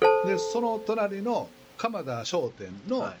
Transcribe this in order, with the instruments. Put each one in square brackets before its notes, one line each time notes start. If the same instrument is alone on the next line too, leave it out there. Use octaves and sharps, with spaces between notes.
[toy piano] A4 C5 A5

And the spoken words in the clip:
い。でその隣の鎌田商店のはい。